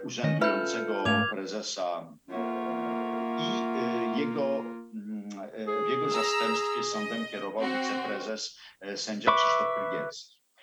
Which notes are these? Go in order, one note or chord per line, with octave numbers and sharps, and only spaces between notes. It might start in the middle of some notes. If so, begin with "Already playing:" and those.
D#3 C#4 D#5
F4 A4 B4 E5 B5 F6 G6
G#2 A3 F5 D6 G#6 F7
A#3 F4 E5 F#5 C#6
G#4
A#5 E6
D#5
C4 F#4
B4 E5 B5 C#6 D6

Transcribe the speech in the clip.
urzędującego prezesa e, i jego mm, w jego zastępstwie sądem kierował wiceprezes sędzia Krzysztof Krygielski.